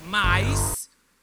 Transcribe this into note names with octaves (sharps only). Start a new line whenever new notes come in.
G1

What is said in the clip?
Mas,